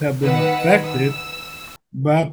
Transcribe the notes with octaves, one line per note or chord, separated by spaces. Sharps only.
D#3 B4 F#5 E6
E6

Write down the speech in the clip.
have been affected by